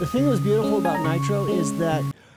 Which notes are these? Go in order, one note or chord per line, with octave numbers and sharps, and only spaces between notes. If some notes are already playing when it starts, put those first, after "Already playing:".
Already playing: D#6
C#3
G#3 C#4
G#5
A#5
C#3 C#6
G#3 C#4
C#3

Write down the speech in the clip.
The thing that was beautiful about Nitro is that